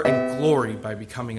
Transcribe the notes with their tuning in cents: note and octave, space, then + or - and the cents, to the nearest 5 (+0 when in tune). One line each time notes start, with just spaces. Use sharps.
B3 +40 G4 -5 E5 -25